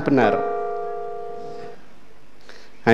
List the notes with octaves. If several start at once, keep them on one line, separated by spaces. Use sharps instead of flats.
G#4 A#4 B4 F5 D6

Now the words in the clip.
benar. Nah